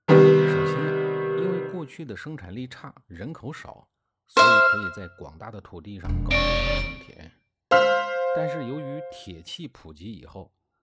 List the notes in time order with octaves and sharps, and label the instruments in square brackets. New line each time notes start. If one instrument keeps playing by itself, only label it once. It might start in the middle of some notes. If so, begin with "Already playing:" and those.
[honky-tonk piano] C3 D#3 G3 B3
[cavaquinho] C5 E5 [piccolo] F6
[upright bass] E1 F2
[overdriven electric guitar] C3 C#5 [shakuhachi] D5 [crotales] D7
[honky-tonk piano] C5 F5 F6 B6